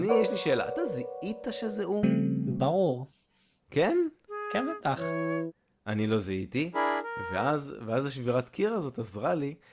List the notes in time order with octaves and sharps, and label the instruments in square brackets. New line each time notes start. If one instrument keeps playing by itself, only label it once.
[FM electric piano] A#4 B4 C#5 D5 F#5
C#3 F3 G3 A3 C4
[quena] G#4
[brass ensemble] E3 [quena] C#5
[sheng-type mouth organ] D4 E4 G#4 A#4 B5
A#4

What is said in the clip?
אני, יש לי שאלה, אתה זיהית שזה הוא? ברור, כן? כן בטח. אני לא זיהיתי, ואז, ואז השבירת קיר הזאת עזרה לי.